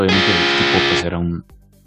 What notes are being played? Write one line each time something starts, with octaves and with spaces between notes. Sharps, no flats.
F4 G#4